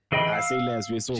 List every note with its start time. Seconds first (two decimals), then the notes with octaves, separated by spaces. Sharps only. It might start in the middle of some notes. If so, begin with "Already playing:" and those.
0.12 E3 G#4 D#5 G5 B5
0.33 F5 E6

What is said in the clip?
I say less, we're sold.